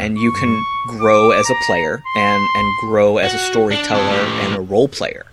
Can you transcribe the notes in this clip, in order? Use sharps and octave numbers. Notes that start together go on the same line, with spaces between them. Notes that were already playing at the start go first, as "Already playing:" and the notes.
C#6
D6
A#5
C6
F#4
D4
C4 A5
A2 G4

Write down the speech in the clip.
and you can mm-hmm. grow as a player and and grow as a storyteller and a role player.